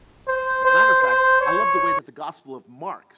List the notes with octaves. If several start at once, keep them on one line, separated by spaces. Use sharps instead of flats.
C5
C5
C5
C#5